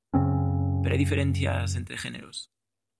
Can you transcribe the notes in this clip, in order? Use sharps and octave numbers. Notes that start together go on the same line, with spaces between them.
F#2 C#3 C4 C#4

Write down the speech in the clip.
Pero hay diferencias entre géneros.